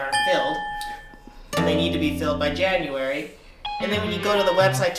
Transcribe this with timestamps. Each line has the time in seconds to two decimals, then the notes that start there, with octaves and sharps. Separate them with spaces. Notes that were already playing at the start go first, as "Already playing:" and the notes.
0.13 G#5 A6 G7
1.53 F2 D5
3.66 G#5
3.80 A3
3.93 F#2
4.06 F3
4.19 G3
4.36 A#4
4.60 C3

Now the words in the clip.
aren't filled, and they need to be filled by January. And then when you go to the website